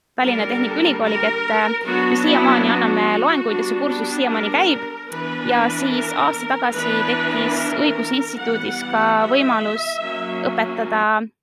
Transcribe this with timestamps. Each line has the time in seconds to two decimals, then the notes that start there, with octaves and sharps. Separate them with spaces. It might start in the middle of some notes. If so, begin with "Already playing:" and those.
0.20 D3 G3 A#3 A#4
1.01 A#4
1.83 F#3 B3 D4 F#4
2.24 E4
2.64 F#4
3.46 G3 B3 D4
4.29 A#4
5.10 E3 B3 D4 B4
5.91 A#4
6.73 E3 B3 D4 B4
7.55 A#4
8.36 E3 G3 B3 F#5
9.19 E5
10.00 F#3 A#3 C#4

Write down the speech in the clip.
Tallinna Tehnikaülikooliga, et äh, me siiamaani anname loenguid ja see kursus siiamaani käib. ja siis aasta tagasi tekkis Õigusinstituudis ka võimalus õpetada